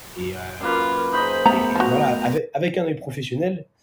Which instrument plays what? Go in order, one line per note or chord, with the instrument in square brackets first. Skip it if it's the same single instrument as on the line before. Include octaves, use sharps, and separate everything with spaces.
[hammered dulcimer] F#2 A#3 B4 [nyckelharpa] F4 A#4
[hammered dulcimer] D#4 C5 D#5 [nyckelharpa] G#4 B5
[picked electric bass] A3 B3 [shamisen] A#5
[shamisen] F3 F#4 [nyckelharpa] A#5